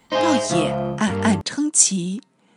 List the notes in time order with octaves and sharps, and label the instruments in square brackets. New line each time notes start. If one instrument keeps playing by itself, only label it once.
[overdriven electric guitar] D#4 G#4 [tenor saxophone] C5 [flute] E5
[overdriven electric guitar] C#2 [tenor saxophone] F3
[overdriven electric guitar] G2 [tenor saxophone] A#3 [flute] A4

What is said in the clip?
倒也暗暗称奇，